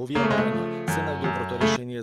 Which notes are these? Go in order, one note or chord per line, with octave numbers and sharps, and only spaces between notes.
C#3 A#3
A3
G#3
A3
F3
F#2
F#2
C#3 A3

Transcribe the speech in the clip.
овие барања се најдоброто решение